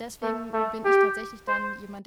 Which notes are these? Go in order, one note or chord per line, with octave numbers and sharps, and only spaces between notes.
A3
A3
G4
C5